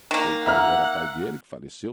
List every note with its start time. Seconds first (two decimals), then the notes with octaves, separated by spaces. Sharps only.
0.11 D#3 A#3
0.46 E5 F#5 A#5 F6